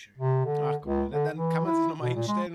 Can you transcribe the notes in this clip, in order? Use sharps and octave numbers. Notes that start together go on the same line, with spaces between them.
C3
D3
C#2
D3
E3
E4
B2
A#2
G#3